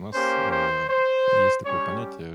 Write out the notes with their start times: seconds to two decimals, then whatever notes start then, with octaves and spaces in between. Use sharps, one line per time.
0.12 A#3 C#4 G4 C5
0.50 C5
0.88 C5
1.64 G3 C#4 G4 C#5